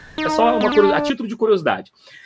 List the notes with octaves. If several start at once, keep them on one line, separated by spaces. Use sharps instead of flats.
D#4
B3
D4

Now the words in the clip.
É só uma curiosidade, a título de curiosidade.